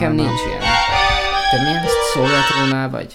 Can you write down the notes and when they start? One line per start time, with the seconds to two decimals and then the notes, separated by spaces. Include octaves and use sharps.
0.22 D#4 B4
0.60 F5 G5 A5 A#5 C#6 F#6
0.91 G4 D5 F#5 D#6 A6
1.33 G5 G#6
1.82 A#4 B4 D5
2.24 A#5 C#6 E6 F#6 G6 A6